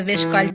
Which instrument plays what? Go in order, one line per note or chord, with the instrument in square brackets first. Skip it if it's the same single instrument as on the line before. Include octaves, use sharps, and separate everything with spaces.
[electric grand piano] E3